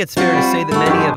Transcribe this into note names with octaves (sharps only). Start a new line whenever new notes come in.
F#3 C4 F4 F#4
G3 B4 D5
A3 E4 F#4 A4
F#2 D#3 C#4 G4
G#3 D4